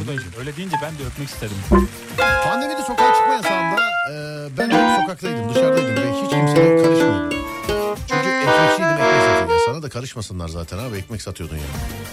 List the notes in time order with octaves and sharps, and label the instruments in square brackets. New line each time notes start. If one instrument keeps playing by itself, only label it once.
[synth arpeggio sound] G6
A5 G#6
B1 G3 F4 F#4 C6 A6
[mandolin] C5 F5 G#5
C4 A4 B4 D#5
C#4 E4 G#5
F5
[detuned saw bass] A#3 [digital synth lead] A6
[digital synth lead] D#4 [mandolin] F4 B4 B5 [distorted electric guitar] G5
[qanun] A#3
C4
C5
C#4
D3
E3
E4
D4
C#5
G#3
[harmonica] B3 C4
C4
D#4 G4 B4
E4
F#3 A#3 E4
A#4